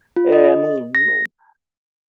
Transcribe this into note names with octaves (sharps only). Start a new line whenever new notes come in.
F4
D#5
A#6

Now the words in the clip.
é, não, não,